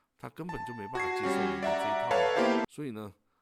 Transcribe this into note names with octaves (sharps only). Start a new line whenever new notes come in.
A5
F#4 G#6 C7
G3 C#4 F#4
D5 E5 F#5 A#5
A4 B4 C#5 F5 A5
A#3 B3 E4 G4 C5 F5